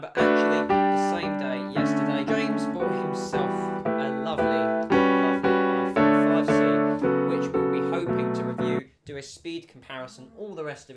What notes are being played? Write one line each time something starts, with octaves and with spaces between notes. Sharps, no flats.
A3 D4 F#4 B4
G3 D4 G4
G3 D4 G4
D3 A3 C#4
D3 A3 C#4
E3 G3 B3 F#4
E3 G3 B3 F#4
A3 E4 G4 B4
A3 E4 G4 B4
G3 C#4 F#4 B4
G3 C#4 F#4 B4
D3 A3 D4 A4 C#5
D3 A3 D4 A4 C#5
C#3 F#3 B3 F#4 A4
C#3 F#3 B3 F#4 A4
B2 F#3 A3
B2 F#3 A3